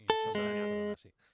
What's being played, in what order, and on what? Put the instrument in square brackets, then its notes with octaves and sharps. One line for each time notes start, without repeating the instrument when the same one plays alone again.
[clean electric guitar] A4
G#3